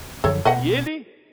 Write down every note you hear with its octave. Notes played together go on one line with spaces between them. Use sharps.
F#2 D3 F3 A4 C#5
B2 B4 D#5 F#5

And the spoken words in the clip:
e ele